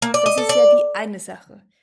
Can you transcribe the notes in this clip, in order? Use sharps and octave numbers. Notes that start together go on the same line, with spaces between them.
A#3
D5
D#5
A4
D5